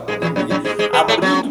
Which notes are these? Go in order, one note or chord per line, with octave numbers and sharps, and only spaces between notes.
G#2 G#3
E2 E3
F#2 F#3
F#2 F#3
G#2 G#3
G#2 G#3
B2 B3
A2 A3
F#3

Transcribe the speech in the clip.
pandemia, abrindo